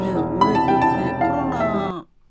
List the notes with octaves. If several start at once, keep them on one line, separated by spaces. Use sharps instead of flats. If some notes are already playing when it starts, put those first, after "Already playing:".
Already playing: E1 G3
E2
C3 B5
A5
C3 G5
A5
E1
E2 F5
E2
E5
G3